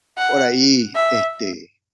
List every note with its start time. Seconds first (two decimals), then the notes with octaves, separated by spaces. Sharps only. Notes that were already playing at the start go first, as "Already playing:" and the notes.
0.18 F#5
0.95 E5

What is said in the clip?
por ahí este,